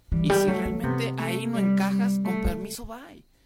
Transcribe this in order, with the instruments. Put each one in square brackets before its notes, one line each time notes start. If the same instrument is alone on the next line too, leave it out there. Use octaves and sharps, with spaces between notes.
[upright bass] E3 [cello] G3
[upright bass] G3
[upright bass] F#3 [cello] A3
[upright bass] E3
[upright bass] C3 [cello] B3
[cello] A3
G3
G3
A3